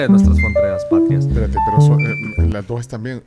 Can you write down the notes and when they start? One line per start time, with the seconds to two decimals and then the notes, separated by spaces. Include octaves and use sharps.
0.08 G3
0.23 D#2
0.38 C7
0.55 D5
0.91 E4
1.09 C#3
1.30 C2
1.57 A5
1.77 D3
1.99 D7
2.37 E2